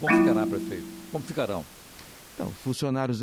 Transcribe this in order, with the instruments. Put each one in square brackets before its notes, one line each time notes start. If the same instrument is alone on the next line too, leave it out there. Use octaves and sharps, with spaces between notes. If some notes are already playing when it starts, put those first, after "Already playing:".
[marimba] F#3 G#3 A#3 D4 E4 F4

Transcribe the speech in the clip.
como ficará, prefeito? Como ficarão? Então, funcionários